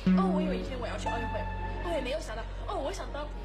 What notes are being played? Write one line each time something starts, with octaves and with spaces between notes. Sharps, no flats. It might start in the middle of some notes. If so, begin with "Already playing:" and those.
F#3
A5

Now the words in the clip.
哦，我有一天我要去奥运会，我也没有想到哦，我想当